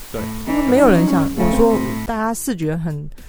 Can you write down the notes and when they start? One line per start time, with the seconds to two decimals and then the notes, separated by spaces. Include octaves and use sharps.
0.16 A2
0.46 E3 D#4
0.76 F#3 D#4
0.86 C#4
0.95 D#4
1.07 C#4
1.37 C#3 A3
1.53 C4
1.69 A2